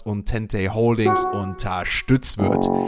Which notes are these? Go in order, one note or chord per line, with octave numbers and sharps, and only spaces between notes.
F#4
F#1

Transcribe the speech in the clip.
und Tente Holdings unterstützt wird.